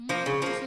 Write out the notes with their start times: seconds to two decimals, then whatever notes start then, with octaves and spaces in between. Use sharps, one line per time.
0.09 F3 A#3
0.26 C#3
0.42 F3 A#3